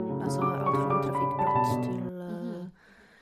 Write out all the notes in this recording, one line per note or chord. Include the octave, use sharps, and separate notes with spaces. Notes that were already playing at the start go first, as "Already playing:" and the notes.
Already playing: A2 F#3
C#3
C#3
C#3 D6
G3
C#6
C#3
G3 D6
C#3
B5
C#3
G3 A5
B5
B2 A5
B2
F#3